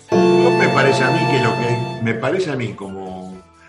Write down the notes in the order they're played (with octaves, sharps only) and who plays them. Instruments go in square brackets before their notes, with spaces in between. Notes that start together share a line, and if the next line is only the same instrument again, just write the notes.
[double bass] C3 A#3 [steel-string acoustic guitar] E3 A3 [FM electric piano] F#3 F4 [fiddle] A5